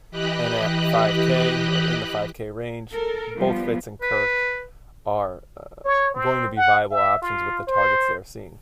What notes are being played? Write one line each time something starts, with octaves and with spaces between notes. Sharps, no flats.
E3 G4 D#5 B5 F#6
A4 A#4
F3 G3 B3
B4
C#5
C4
F#5
E5
F4
C5